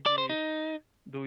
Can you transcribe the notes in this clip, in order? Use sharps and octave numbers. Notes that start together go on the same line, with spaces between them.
D5
C5
D#4